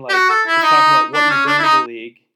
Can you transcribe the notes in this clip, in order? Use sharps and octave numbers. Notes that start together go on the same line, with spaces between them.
G4
F#4
A4
E4
D#4
D4
C#4
D4
E4
D#4